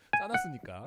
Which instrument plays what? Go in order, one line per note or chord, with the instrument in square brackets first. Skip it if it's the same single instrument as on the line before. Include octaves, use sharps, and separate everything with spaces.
[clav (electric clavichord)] G#5
F#5